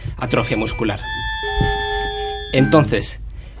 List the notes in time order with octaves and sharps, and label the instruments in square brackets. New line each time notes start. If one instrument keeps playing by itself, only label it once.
[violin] B3 D7
[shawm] A5 [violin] G#6 A6
[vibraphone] G#4 G5
[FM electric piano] G#2 [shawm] G5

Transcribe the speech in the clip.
atrofia muscular. Entonces,